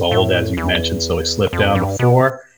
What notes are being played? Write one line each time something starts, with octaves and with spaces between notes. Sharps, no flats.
A2
E2
F2
G2
B2